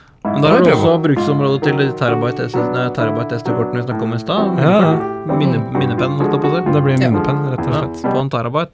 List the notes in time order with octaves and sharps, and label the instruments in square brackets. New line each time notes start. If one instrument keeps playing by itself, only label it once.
[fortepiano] G#2 E4
D#3 F#3
G#2 F4
D#3 F#3
D3 F#4
F#3 B3 D4
D3 E4
F#3 B3 D4
A2
E3 G3 C4 F#4
A2 G4
F#4
G4
E3 G3 C4
G2 F#4
F4
D3 F3 G#3 F#4
F#4
G2 F4
D3 F3 G#3
E2
B2 G3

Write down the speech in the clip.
Men da har er det også bruksområdet til terabyte, terabyte SD-kortene vi snakka om i stad. Ja, ja. Minne, Minnepenn, holdt jeg på å si. Det blir minnepenn, rett og Ja, slett. på en terabyte.